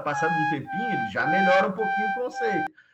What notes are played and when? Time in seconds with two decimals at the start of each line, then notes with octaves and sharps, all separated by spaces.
0.13 G#5
0.67 G5
1.24 G5
1.80 G5
2.34 G5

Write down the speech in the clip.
passado um tempinho, ele já melhora um pouquinho o conceito.